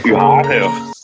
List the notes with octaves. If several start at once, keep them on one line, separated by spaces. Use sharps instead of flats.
C#3 A#3 A4 A#4
A#5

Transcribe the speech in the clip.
Uw haren, joh.